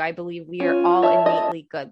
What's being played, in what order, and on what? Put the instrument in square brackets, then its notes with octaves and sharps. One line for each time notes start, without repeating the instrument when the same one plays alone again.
[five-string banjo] C#4 [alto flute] F4
[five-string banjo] C#5 E5 [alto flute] A5
[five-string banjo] D#5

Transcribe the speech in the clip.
I believe we are all innately good.